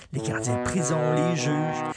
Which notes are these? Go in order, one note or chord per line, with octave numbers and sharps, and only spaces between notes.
A2
B2
B2
B2 D#3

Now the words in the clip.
Les gardiens de prison, les juges.